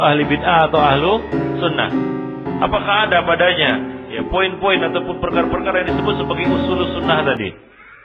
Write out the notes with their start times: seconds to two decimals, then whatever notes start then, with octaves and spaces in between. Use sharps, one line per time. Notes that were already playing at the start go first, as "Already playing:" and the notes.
0.19 D2 D3 F3 A3
0.76 D2 D3 F3 A3
1.32 C#3 E3 G3
1.90 C3 D#3 F#3
2.45 F2 C#3 F#3
3.02 E2 B2 F#3
3.60 B2 G3 C4
4.16 A2 F3 G#3
4.73 B2 G#3 C#4 F#4
5.30 C2 C3 E3 G#3 B3
5.87 D#2 C#3 F#3 A#3
6.44 E2 B2 F#3 A#3 C#4
7.01 C#3 F#3 A#3 D#4 G4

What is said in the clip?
ahli bid'ah atau ahlu sunnah. Apakah ada padanya ya poin-poin ataupun perkara-perkara yang disebut sebagai usul sunnah tadi.